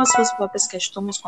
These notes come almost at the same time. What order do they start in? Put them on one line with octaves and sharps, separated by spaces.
E6 B5 F#5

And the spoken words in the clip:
as suas próprias questões.